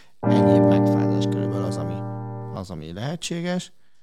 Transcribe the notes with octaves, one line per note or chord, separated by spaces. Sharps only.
A#2 G3 D4